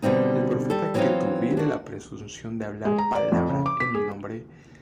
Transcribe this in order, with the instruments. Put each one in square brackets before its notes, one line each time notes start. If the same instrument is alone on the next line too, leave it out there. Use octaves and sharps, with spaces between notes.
[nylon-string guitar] B2 D3 G3 C4 D#4
G3 A4
E3 F#3 B3 C4 D#4 F4
D4 F#4
[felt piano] G#3
A#5
D5
F2
C#3
D6
B6
G#4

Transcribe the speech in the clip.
El profeta que tuviere la presunción de hablar palabra en mi nombre,